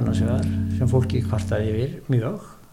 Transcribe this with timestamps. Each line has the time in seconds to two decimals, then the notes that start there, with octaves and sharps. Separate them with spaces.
0.06 G1 F#2 A3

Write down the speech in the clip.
annars vegar sem fólki kvartaði yfir mjög